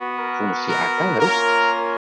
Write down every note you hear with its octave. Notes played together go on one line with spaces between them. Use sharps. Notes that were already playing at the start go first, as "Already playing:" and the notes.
Already playing: B3 F#4
A#4
A#4
A#3 C#4 F4 A#4